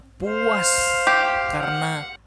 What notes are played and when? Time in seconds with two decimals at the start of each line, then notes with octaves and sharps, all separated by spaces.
0.25 C5 F5
1.07 G4
1.62 F#5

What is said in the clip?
puas karena